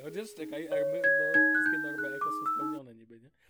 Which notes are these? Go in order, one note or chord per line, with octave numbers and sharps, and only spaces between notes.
G#4
D#4
C#5
C#5 G#6
D#4 G#6
F#6
D#4 G6
G#4 F#6
D6
D#4
E6
D#4